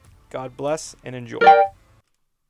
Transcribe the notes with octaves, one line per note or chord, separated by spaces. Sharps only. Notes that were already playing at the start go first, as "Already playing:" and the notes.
A#4 D5 G5